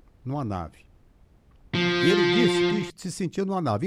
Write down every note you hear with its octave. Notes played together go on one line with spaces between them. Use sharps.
F3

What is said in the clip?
numa nave. E ele disse que se sentia numa nave.